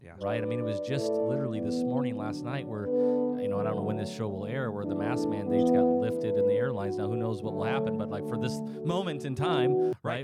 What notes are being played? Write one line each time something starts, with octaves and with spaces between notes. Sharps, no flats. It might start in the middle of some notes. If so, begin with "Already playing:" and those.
F#3 D4 B4 D5
A2 A3 E4 A4 D5
A2 E3 B3
D2 D3 F#3 D4
D3 B3 D4 B4
F#2 D3 F#3 A3
D2 D3 A3
E2 E3 A3 D4 A4
E2 E3 B3
D3 A3 D4 B4
E3 D4 F#4
D2 D3 F#3 A3
D2 D3 A3
F#3 A3 F#4 A4
E3 B3 D4 F#4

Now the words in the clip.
yeah. right? I mean, it was just literally this morning, last night, where, you know, I don't know when this show will air, where the mask mandates got lifted in the airlines. Now, who knows what will happen? But like for this moment in time, right?